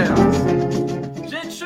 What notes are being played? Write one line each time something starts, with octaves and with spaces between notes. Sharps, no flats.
F1
C#3